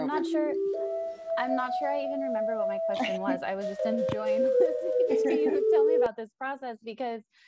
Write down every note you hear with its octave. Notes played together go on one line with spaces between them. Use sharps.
F#4
E4
G4
E5
F#5
E5
F#5
E5
D#5
C5
C5
C5
B4
D#5
C5
B4
A4
G4
A4
B4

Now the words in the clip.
I'm not it. sure. I'm not sure I even remember what my question was. I was just enjoying listening to you tell me about this process because